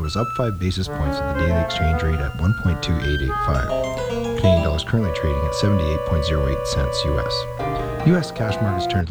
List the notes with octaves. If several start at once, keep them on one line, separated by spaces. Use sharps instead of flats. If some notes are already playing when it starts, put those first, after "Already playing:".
E6
D3
C#4
C5
A3
F5
B3
F6
D3
G6
G#4
D#5
C3
C6
B4
A#3
G#5
E4
G3
B4 C#5 D5 B5
D3 D#3 G4 F5
G#3 A3
F2 A2 G5
E3
F3 B3
F4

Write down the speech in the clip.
was up 5 basis points with the daily exchange rate at 1.2885. The Canadian dollar is currently trading at 78.08 cents US. U.S. cash markets turned